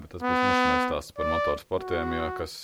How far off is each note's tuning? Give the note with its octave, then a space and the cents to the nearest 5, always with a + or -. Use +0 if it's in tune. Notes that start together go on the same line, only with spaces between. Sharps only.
B3 +30
D5 -5
F#4 -5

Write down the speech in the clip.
bet tas būs mušanais stāsts par motorsportiem, jo kas